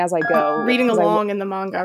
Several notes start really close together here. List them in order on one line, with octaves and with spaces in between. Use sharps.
G#6 F5 F6 G5 D6